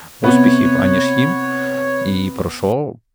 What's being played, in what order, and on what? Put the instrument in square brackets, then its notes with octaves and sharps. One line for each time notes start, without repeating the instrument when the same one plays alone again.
[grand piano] C3 [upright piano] B3 [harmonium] C#5